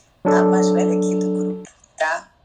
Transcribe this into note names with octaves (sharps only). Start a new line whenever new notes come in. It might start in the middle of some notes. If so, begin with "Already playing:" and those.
F#3 D4 A4